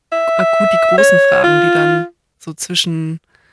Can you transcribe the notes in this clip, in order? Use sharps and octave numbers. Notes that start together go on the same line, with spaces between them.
E5
C#5
F4